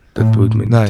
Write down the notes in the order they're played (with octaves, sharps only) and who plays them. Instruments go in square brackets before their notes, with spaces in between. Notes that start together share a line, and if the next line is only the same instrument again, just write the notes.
[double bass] A2